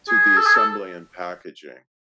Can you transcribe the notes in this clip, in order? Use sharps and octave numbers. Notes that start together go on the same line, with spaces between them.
G#4
A4
G#4
A4